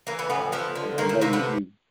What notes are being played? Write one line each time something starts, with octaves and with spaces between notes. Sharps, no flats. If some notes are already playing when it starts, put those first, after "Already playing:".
E3 A#3
A3 B3
A2 B3 C#4
F3 A3 B3
D3
D#3 A#3
A3
C3 A#3
A3 B3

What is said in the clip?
um, I, I know you you